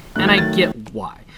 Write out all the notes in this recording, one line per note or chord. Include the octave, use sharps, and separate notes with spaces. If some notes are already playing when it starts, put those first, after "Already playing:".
D#3 F#3 A3 F#6
G#6
A6